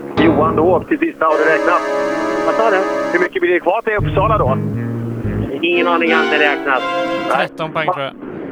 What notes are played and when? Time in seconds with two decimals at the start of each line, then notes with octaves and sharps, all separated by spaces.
0.17 B1 E2 A#2 G#3 G4 E5
1.29 D#4 E4 G#4 C#5 D5
3.99 E1 G#2 D3 D#3
4.45 A2 D#3 F#3 G#3
4.74 A#2
5.24 A1 G#2
5.72 C4 F4 A#4
6.06 A#3 F4 G4 A#4 F#5 G5
6.45 C#4 E4
6.79 E4 C5 F5